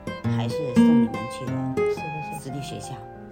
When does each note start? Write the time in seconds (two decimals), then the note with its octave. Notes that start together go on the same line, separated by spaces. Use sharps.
0.07 C5
0.24 A#2
0.50 B4
0.76 A#3
1.14 C5
1.47 C3
1.77 G#4
1.97 G#5